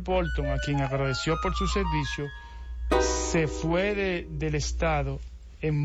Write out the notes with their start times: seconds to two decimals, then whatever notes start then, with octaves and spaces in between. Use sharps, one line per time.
0.24 F#6
0.42 D5
0.58 F#6
0.73 G#5
0.90 E5
1.03 F6
1.28 D#6
1.54 D6
1.71 C6
1.84 A#5
2.04 G#6
2.92 D#4 F#4 G4 B4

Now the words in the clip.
Bolton a quien agradeció por su servicio se fue de, del estado en